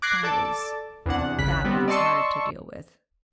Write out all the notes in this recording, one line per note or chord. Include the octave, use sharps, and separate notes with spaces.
D6 F#6 G#6 A#6 C7
A4 D5 A5 D6
E2 C3 D4 F#5
G#1 C#2 C#3 F#6 B6
G3 B3 C4
D5 D#5 A5 C6 C#6 E6